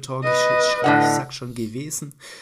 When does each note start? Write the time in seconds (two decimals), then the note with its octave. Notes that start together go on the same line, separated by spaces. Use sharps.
0.23 B4 D#5
0.84 A2 D3 F#5